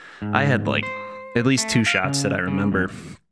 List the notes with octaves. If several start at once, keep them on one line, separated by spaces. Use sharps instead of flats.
G#2
C5
A3
F5
C#3
C#3
F2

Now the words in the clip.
I had like at least two shots that I remember